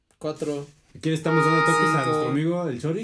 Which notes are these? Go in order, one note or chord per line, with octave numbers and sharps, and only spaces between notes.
G#4 A#4 D#6